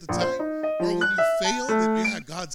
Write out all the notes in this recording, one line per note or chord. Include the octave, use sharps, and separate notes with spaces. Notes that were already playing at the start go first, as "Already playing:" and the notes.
A#1
C5
D#4
D#5
F3
F#6
E5
A5
A3
D7